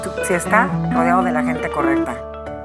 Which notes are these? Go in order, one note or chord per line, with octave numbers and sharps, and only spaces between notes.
B4
F#3
E3
B3
A#4
E4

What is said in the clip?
si está rodeado de la gente correcta.